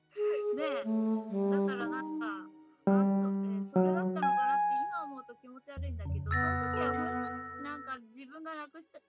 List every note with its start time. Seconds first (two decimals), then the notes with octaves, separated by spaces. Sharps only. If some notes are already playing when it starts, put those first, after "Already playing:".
0.17 G#4
0.60 C#5
0.84 A3
1.30 G3
1.79 D#4
2.87 G3
3.76 F#3
4.23 G#5
5.77 E2
6.05 F2 C#3
6.31 B3 E6 A6 A#6
6.73 A4 B4